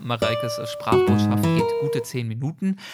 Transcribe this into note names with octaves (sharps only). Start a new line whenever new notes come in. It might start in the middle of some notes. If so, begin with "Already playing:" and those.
D5
F#4
G#2
E3
A#4